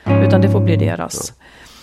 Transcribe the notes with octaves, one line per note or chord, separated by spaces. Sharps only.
G#2 F3 C#4